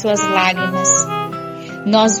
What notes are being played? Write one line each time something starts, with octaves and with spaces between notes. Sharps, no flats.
D#4
F#4
C#5
G#4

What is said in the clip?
suas lágrimas. Nós